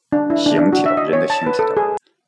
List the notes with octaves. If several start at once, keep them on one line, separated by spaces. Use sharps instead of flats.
D4
E4
D4
D4
F#4
E5
D#5
C#5
A5
B4
A4
G#4